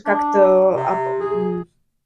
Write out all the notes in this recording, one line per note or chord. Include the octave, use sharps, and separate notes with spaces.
D4
C3
G#4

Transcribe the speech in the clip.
как-то м,